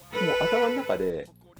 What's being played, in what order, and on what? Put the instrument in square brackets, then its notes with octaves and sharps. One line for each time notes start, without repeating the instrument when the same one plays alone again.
[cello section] A4 B4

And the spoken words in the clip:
もう頭の中で